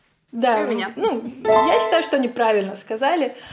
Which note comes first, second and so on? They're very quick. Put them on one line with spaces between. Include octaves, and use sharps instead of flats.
A4 E5 A5 C6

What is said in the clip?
да, у меня. Ну, я считаю, что они правильно сказали.